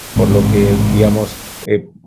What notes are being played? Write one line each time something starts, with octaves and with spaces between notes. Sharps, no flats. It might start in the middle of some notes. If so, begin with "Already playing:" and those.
A1 G#2 C3